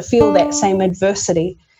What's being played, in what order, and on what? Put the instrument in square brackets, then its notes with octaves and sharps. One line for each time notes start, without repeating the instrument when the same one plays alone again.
[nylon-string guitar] D4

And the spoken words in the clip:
feel that same adversity.